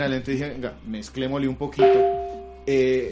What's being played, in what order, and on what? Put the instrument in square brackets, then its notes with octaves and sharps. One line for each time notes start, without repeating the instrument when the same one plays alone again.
[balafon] G4 F5